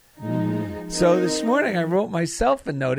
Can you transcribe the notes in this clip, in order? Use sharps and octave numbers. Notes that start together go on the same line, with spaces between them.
F3 G#3 D#4
C4 D#4 A#4
F3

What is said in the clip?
Mm-hmm. So this morning I wrote myself a note.